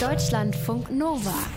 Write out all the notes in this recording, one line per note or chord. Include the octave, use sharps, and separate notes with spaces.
B2 D3 E3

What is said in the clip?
Deutschlandfunk Nova.